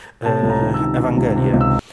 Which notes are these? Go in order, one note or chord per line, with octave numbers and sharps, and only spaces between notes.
C3 A5
C#2
A#5
D#3
E6
D#3
D#3
C#2
C3
C#2
E6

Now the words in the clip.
e, Ewangelię